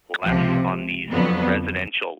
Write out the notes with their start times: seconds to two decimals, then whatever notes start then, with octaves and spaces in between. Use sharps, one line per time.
0.20 C#2 C3 F3
1.11 F2 D3 F#3 B3